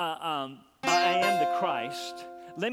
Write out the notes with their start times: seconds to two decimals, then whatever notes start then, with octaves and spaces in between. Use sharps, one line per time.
0.83 C4 F4
1.22 F4 C5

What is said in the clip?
um, I am the Christ, let